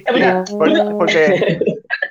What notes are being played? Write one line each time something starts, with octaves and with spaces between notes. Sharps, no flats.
F#3
G#3